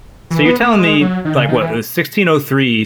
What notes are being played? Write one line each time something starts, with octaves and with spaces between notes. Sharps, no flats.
E3
B3
A#3
G#3
F#3
D#3
C#3
D#3
E3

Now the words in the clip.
So you're telling me, like, what? It was 1603.